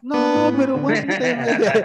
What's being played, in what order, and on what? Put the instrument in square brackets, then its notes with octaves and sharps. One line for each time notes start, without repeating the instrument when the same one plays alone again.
[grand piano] A#3 [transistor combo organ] B3
[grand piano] A2
C#4
D3